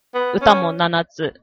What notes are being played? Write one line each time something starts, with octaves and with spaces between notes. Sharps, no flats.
B3
C#4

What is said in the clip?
歌も7つ。